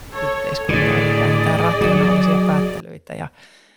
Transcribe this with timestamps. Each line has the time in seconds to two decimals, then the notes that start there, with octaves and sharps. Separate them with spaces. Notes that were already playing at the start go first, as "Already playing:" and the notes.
0.12 A4 C#5
0.69 A2 D3 G#4 D5 D#5
1.81 F#3